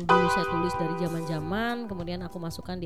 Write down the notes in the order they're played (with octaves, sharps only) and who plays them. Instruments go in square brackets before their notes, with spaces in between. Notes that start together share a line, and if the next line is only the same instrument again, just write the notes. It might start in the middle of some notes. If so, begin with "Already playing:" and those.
[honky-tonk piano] G4 B4 B5 C6 D#6 F#6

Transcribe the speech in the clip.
dulu saya tulis dari zaman-zaman, kemudian aku masukkan di